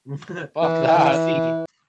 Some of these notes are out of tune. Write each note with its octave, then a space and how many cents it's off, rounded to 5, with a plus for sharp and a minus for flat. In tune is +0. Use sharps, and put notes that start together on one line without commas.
E3 -15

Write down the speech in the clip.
Fuck that. see.